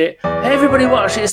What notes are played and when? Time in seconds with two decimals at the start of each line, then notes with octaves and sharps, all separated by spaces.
0.24 E2 D5
0.54 C#5
0.69 E1
0.84 E5